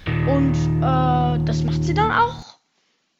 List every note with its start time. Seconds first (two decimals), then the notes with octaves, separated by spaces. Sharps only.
0.07 D#2 A#2 D#3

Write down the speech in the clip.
Und äh, das macht sie dann auch.